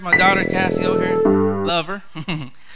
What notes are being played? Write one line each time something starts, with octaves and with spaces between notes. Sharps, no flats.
E1 B6
A4
G2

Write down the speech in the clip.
My daughter Cassie over here, love her.